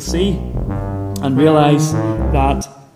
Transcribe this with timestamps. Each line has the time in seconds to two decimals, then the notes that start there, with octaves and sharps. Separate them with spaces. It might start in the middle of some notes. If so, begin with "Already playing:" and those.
0.06 B1
0.53 F1
0.68 G2
1.36 D#3
1.92 A2
2.17 C2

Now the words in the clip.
see and realize that